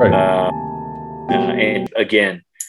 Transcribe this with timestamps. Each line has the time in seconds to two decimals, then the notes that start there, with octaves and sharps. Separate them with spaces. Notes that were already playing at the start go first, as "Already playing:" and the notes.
Already playing: D2 C3 D#3 G3 A#3 A5
0.12 G#5
0.36 G#5
1.29 B2 G3 A#3 G5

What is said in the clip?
right. uh, uh, and again